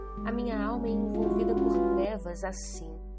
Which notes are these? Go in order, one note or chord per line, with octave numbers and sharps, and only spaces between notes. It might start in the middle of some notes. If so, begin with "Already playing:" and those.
Already playing: G4
G#3
C#4
G#3
F4
E4 F#4
F4
C#4 F4
F4